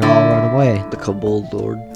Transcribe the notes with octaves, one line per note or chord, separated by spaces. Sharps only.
D3 E4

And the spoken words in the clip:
all run away. The Kobold Lord.